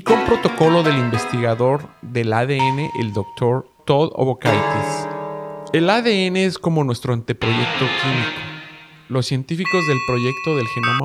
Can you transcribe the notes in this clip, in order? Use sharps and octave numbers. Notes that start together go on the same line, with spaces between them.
C#4 E4 F#4 A4 B4
F4
A#3
D#3 A#5
A4 C5 E5
B3 G#4
A#5
D3 D#3 G3 E4 G#4 C#5
A2
E3 A#3
D3 C4
F4 G#4
F#3 F4
D#3
C#6 B6 E7
D#6 E6 G6 C#7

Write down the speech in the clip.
con protocolo del investigador del ADN, el Dr. Todd Obokaitis. El ADN es como nuestro anteproyecto químico. Los científicos del proyecto del genoma